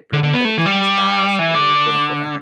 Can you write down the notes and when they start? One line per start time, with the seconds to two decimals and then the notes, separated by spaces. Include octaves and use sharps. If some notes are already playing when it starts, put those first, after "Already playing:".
0.13 D3
0.23 D3
0.34 B3
0.45 A3
0.58 E3
0.66 G3
1.39 E3
1.55 D3